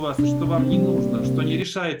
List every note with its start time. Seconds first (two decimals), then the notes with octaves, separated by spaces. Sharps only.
0.19 C3 D4
0.46 C3
0.58 C4
0.72 G3
0.98 A#3
1.25 C3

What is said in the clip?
вас и что вам не нужно, что не решает